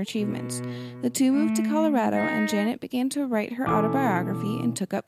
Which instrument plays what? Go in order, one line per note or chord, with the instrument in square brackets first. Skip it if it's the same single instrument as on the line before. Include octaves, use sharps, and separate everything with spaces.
[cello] B2
A3
D#4
[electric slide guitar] B2 E4 G#5 [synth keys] E3 C#4 [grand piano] A4 D6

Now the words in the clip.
achievements. The two moved to Colorado, and Janet began to write her autobiography and took up